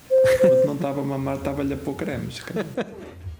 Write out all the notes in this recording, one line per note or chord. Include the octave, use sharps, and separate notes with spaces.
C5
C5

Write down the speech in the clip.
O outro não estava a mamar, estava-lhe a pôr cremes.